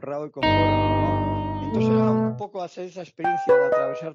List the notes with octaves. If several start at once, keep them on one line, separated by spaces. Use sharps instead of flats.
G1 G2 D#4
B2 A3
G5
B4
D#5